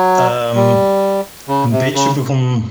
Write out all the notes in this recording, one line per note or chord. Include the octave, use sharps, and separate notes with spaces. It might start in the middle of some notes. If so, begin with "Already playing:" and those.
Already playing: F#3
G3
C#3
C3
C#3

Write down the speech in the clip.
um, een beetje begon